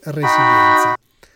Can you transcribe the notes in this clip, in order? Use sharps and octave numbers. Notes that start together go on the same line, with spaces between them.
D#4 F#4 G5 B5